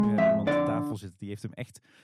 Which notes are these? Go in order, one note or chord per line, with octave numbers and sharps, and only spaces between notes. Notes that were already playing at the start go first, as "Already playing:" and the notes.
Already playing: G#3
F2 E5
D3 D5